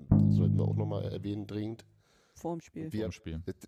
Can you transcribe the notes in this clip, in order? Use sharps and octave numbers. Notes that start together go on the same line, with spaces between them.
G#2 D#3 G#3 C#4